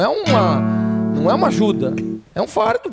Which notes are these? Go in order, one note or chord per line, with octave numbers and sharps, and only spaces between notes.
A2 F#3 C#5